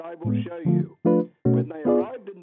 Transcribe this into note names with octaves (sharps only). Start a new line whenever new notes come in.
A2 G#3 B3
D3 F3 A3 F4
F3 A3 D4 F4 B4
B2 A3 C#4 F#4
B3 F4 G#4 D5